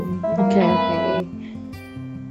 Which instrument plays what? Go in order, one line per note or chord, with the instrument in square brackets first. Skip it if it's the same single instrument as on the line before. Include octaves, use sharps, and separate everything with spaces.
[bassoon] E4
[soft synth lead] G3 [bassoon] A#3
[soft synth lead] A3 [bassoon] E4 [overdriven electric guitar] B4
[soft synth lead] G#5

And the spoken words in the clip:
Hmm, Oke oke.